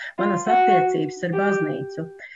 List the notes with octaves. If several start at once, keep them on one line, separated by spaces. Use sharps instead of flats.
F4
F#4
G4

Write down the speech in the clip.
manas attiecības ar baznīcu.